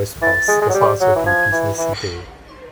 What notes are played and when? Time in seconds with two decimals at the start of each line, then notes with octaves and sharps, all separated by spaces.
0.22 E3 A6
0.48 G#3
0.62 G#3
0.70 F#3
0.75 G3
1.00 F#3
1.16 E3
1.26 F3 G#6
1.52 E3
1.78 E3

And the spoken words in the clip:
es passt. Das war so die Business-Idee.